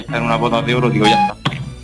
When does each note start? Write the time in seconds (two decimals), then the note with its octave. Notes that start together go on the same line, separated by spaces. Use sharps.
0.08 D#3 C#4 E5
0.51 C#3 E3 A#3
1.04 G3 G#5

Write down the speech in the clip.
estar en una boda de oro, digo, ya está.